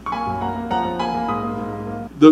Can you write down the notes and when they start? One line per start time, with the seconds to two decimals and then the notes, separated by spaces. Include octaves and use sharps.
0.06 C#6
0.12 A#3 G#5 B5
0.26 F#2
0.41 A#3 F#5 A#5
0.56 A#3
0.71 F3 F#5 A#5
0.85 F3
0.99 A#3 G#5 B5
1.14 A#3
1.28 G#2 B5 D#6
1.43 A#3
1.57 G#2
1.73 A#3
1.87 A#3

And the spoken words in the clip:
The,